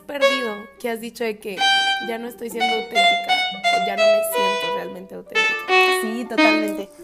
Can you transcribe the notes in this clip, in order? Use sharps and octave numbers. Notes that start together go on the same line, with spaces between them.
C#5
G5
F#5
F5
F#5
F5
E5
B4
A4
F#4
D#4